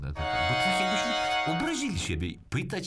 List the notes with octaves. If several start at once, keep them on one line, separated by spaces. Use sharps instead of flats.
D#4 G#4 C#5 F5 F#5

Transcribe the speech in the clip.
na ten temat. Bo to tak jakbyśmy obrazili siebie. Pytać